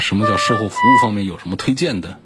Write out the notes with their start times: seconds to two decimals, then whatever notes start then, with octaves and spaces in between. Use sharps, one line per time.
0.23 D5
0.76 B5